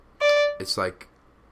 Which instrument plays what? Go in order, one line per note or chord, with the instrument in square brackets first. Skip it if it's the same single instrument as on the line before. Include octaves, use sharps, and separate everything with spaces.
[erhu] D5